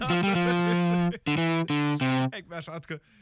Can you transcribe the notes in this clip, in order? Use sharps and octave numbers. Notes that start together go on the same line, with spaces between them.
F3
G3
F3
D3
E3
D3
C3